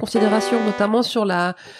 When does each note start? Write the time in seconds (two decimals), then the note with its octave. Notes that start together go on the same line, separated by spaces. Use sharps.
0.16 G3 B3 F#4 G4 C#5